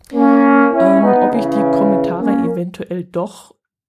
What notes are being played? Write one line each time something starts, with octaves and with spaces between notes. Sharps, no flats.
A#3 C#4
C#4 E4
B3 D#4
C#3 E3
A#3 C#4